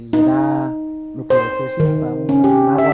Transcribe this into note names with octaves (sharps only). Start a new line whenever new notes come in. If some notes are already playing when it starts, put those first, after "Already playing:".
D#4
C5
D#3
C#4
G4
E5